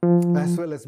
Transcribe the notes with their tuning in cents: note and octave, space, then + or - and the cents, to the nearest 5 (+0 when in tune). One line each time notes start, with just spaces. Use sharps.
F3 -10